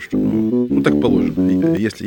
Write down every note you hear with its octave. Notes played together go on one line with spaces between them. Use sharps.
G#1
A2
B2
C#2
D2
E1
F#2
E3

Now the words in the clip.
что, ну, ну так положено. Если,